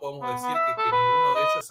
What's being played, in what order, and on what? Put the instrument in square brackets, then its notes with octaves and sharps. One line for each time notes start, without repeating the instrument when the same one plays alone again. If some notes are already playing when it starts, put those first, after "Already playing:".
[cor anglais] B3
B3
E5
A4
B4
D#5